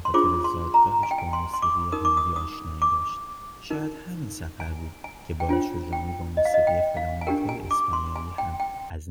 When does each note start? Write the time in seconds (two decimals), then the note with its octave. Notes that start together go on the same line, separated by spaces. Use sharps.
0.05 C6
0.14 D4 F4 G#4 C5 D6
0.44 C6
0.74 A#5
1.03 G#5
1.11 G5
1.18 G#5
1.33 C6
1.53 C6
1.62 D6
1.92 D#4 A#4 D#6
2.05 D6
2.17 D#6
2.36 D#6
2.82 D6
3.70 D#4 A#4
4.60 G#5
5.04 G#5
5.40 G5
5.49 D4 F4 C5 G#5
5.93 G5
6.37 D#5
6.45 F5
6.54 D#5
6.67 G5
6.97 F5
7.21 G#5
7.27 D4 G4 A#4 G5
7.49 G#5
7.71 D6
7.93 C6
8.16 G#5
8.38 G5
8.60 G5